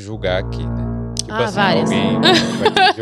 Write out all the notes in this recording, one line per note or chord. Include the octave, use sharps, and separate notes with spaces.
A#1
A#2 C#3 E3 F#3 A3 A#3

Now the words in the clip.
julgar aqui, né? Tipo Ah, assim, várias. alguém vai, te